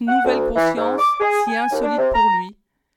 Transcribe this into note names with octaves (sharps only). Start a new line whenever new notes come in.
F#5
D2
E3
G#2
D6
G#4
G#5
D#2
D4
C3
A#5